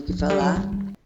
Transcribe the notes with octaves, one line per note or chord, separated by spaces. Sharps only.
F#3
F#3
G3
F#3
G3
G3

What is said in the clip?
o que falar.